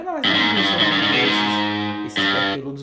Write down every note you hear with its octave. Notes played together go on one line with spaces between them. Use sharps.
G2
G#2
G2
G#2
G2
G#2
B2
G#2
G2